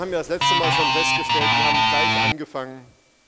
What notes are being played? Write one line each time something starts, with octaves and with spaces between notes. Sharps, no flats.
C#3
C3
C#3
C3
A#2
A2
A#2
A2
A2